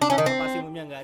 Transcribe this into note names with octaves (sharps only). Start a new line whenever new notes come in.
D4
C#4
D#3
C4